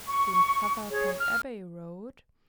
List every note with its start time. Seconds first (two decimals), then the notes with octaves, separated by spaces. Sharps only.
0.09 C#6
0.90 G#4 C#5
1.18 F6